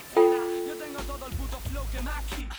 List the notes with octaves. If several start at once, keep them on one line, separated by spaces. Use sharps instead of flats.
F4 A4 G5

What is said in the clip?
Fiera, yo tengo todo el puto flow que Maki.